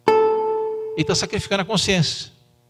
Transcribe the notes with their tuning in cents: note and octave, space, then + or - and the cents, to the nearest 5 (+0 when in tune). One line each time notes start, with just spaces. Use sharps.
A4 -5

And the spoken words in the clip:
ele está sacrificando a consciência.